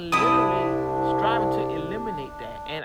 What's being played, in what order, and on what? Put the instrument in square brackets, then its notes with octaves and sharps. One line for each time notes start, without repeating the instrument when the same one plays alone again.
[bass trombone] C2 [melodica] D4 [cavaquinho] E4 D#6